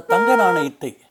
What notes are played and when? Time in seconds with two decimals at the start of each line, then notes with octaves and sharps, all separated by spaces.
0.10 A#4